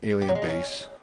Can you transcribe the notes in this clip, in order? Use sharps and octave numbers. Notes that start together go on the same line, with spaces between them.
G4
F#3
G#3
D#4
C#4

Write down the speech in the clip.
alien base